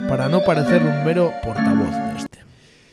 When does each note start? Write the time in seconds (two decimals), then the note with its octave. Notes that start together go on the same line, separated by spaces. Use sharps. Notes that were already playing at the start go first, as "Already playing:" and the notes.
Already playing: G3 B3 D5
0.22 C#5
0.32 D5
0.43 E5
0.55 F5
0.66 F#3 A#3 D4
1.55 D3 F#3 A3 C#4 F5